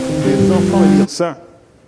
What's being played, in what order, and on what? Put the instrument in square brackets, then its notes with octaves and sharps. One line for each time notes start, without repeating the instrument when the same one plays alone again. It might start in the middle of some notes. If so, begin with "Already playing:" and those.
Already playing: [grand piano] C4
D#3
G3
G2
F3
[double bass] G3 [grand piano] F4
[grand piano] F4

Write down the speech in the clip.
des enfants lire ça.